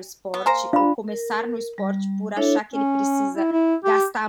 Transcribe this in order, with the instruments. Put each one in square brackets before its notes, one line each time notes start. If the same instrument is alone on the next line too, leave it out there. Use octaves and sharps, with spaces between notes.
[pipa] B3
[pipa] A#3 C5 A#5 [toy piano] G#5
[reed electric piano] D4 F4 [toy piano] F5 B5
[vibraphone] A#4
G3
D4 E4 A4 C#5 E5
[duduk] C#4
E4
E4
G4